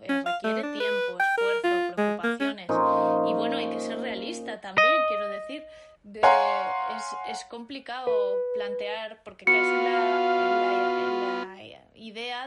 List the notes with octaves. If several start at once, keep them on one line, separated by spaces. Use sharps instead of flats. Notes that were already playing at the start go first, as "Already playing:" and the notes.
C#4
F5
A3
D4
B4
G5
A#4
F4
G#3
A#3
C#4
A#2 F3 C#4 D#4
D#5
C#5 F5 F#5 G#5 A#5 C6
B4
B3 F4 F#4 F5 C#7